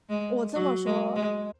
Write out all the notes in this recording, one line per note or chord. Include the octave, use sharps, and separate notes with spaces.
G#3
F#3
G#3
G#3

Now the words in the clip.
我这么说